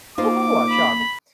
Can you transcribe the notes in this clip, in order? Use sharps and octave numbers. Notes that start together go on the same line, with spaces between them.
A#3 D#4 F4 C5 D6
B5